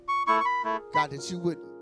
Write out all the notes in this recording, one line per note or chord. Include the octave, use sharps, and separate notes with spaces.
C#6
A3 E4 C#6
C#6
B5
A3 E4
B5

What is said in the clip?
God, that you would